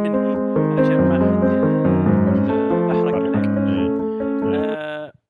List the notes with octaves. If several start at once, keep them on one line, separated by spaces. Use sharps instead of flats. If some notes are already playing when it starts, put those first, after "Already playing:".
Already playing: G#3
C4
G#3
D#3
C4
F#2
G#3
C4
D#3
F#2
G#2
C#4
A3
F3
A3
C#4
G#2
C#4
A3
A3
C#4
A3